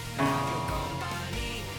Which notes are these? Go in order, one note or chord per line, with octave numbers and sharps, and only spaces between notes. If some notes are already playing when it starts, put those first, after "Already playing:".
E2 C#3